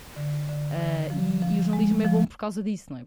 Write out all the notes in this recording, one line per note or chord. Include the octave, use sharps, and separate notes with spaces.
D3
D3
D3
F3
F3
G#3
F3